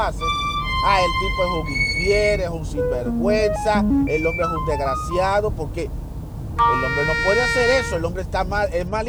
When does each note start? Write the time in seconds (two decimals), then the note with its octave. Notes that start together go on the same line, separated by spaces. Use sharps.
0.22 D6
0.62 C6
1.68 C#7
2.77 B4
3.06 A#3
3.39 D#5
3.56 G#5
3.75 G#3
3.90 C#4
4.07 D7
4.42 E6
4.56 C6
4.71 A5
4.86 D#6
5.11 C6
6.59 A#4 A#5 D6